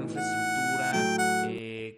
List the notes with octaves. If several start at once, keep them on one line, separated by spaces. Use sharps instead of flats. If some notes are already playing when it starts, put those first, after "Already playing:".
Already playing: A2 E3 B3 D#4 F#4
F#5
A2 F#3 A3 G5
F#5